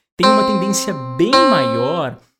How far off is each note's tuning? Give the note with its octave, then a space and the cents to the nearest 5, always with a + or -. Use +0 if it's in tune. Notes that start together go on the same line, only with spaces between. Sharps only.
C4 +5
C4 +30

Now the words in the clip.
têm uma tendência bem maior